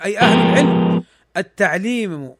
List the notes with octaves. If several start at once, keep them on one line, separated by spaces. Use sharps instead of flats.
F3 G#3 B3 G4 A#4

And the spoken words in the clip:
أي أهل العلم التعليم